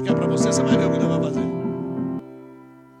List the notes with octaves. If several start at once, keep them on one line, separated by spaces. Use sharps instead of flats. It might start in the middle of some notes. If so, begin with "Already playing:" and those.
Already playing: C3
E3 A#3 D4
C3
E3 A#3 D4
C3
E3 A#3 D4
C3
E3 A#3 D4
C3
F3 C4
C3
F3 C4
C3
F3 C4